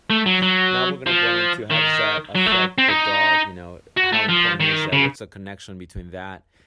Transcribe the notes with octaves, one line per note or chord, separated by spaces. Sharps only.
A3
F#3
F#3
F3
D#3
F#3
A3
F#3
C4
D#4
F#4
A3
F3
D#3
C#3